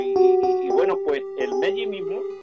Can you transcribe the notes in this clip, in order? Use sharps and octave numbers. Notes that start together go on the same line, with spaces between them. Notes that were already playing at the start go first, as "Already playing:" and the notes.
Already playing: G4
F#4
F#4
G4
G#4
G4